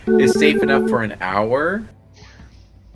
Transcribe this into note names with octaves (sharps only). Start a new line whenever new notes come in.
A3 F#4
A3 G4
G4
A3 F#4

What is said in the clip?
is safe enough for an hour?